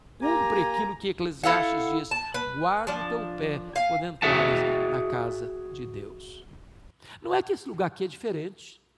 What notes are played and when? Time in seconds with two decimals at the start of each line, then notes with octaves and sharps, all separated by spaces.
0.22 A#3 G4 G#5 A#5
1.44 E4 A4 F5 F#5
2.11 A5
2.34 B4
2.87 F3 D4
3.75 F5 G#5
4.22 F#4 G#4 E5 F#5 A5